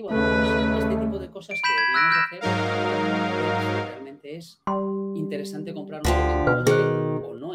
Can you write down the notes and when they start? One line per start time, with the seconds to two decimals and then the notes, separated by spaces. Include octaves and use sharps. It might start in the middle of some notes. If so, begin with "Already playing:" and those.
0.11 D#2 C#3 A3 B4
1.51 D7
1.64 B5 G6 B6 E7 F#7
1.78 G#6
1.94 E6 F#6 A#6 D7
2.10 F6 G6 A#6 E7
2.41 G#2 F#3 D#4 A#4 F5
4.67 G3 C6
6.04 D2 D3 F3 G4
6.47 B2 B4
6.67 D#3 G#4 C5